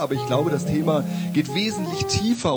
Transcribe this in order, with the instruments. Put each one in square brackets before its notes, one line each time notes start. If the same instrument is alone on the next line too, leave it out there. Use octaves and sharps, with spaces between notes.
[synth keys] B2 [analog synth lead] G#4
[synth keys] B2 D3
D3 F3
D#3 G3
F3 G#3
[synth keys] B2 [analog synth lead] G#4
[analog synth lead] G#4
D#4
F4
G4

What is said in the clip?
aber ich glaube, das Thema geht wesentlich tiefer